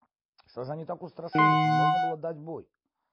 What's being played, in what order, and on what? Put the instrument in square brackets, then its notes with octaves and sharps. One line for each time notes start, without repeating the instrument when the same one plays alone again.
[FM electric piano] D#3 C6 [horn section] F#5